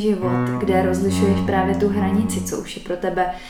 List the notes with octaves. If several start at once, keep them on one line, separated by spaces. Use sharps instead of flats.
B2
F2
F#2
F2
F#2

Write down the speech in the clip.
život, kde rozlišuješ právě tu hranici, co už je pro tebe